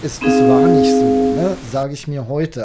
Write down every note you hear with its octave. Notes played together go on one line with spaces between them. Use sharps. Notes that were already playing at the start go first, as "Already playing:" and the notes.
B3 C4 D#4 G#4 F5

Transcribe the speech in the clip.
Es, es war nicht so, ne, sage ich mir heute.